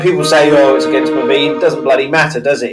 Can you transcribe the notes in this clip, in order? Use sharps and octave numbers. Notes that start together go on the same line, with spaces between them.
D#4 A#4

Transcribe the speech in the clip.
People say, "Oh, it's against Marine." Doesn't bloody matter, does it?